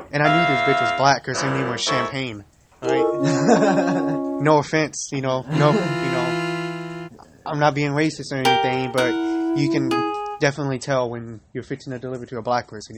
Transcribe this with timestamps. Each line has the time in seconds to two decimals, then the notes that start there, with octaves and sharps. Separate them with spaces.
0.24 E2 E5 F5
1.34 F#2 A#2 E3 F3 G3
1.86 G#2 E4 A4 A#4 C#5
2.83 E4 G4 A#4 G#5
2.96 F4 A4 D#5 C#6
3.18 C#4
5.53 E3 F4
8.45 G4 A#4
8.98 E4 A#4 F#5
9.91 G#4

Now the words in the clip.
And I knew this bitch was black because her name was Champagne, right? no offense, you know, no, you know, I'm not being racist or anything, but you can definitely tell when you're fixing to deliver to a black person.